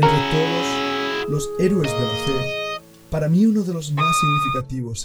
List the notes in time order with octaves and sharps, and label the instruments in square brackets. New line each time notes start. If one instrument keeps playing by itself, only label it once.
[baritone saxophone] C#4 [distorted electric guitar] E4 F#4 [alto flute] G#4 [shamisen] A#4
[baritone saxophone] A#3 [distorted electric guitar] D#5
[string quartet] D#6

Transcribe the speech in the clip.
entre todos los héroes de la fe, para mí uno de los más significativos